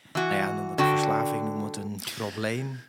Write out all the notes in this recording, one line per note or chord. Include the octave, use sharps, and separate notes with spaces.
E3 F#4
D3 F#4 G5